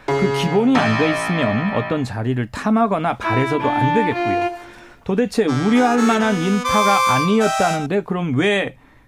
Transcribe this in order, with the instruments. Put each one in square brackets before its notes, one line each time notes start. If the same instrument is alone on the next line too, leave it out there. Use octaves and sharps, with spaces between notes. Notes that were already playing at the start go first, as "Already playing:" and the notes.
[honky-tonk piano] C#3
A1
[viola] E4
D4
F4
[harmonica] D3
D#4 G#4
F#3 A4
B3
C5 D6
D#5 E5 G5